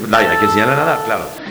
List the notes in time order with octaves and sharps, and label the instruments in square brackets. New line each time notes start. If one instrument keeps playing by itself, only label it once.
[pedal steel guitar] A4